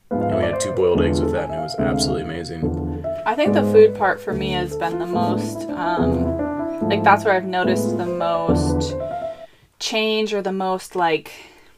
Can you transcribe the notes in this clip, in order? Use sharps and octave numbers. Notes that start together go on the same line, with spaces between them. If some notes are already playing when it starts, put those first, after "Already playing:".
G#2 F3 G#3 B3 F5
F5
E5
D5
C5
B4
E2 D3 G#3 B3
F4
A4
G#5
E5
F5
D2 C3 G#3 E5
F5
F5
E2 D3 F3
E5
G#2 G#3 B3 D5
C5
B4
D2 D3 A3
A4
F4
A2 G#3 B3 E4
D4
E4
E4
D4
E4
E2 C3 F3 B3 G#4
F4
E4
D4
E4
G#2 F3 A3
A2 G#3 B3 E4
F4
C5
D5
D5
E2 D3 F3 D5
B4
C5
E5
F5
E5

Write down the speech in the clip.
and we had two boiled eggs with that, and it was absolutely amazing. I think the food part for me has been the most, um, like that's where I've noticed the most change or the most like,